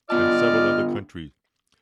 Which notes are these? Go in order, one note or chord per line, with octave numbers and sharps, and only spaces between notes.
D3 B3 F4 D5 D#5 A5 F6